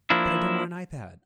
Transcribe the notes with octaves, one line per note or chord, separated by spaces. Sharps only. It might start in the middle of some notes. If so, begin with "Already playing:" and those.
F3 A#3 D4 E4